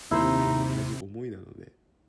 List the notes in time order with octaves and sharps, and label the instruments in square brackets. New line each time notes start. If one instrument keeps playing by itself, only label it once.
[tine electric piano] D#2 [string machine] C3 [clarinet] D#4 [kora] E4 C5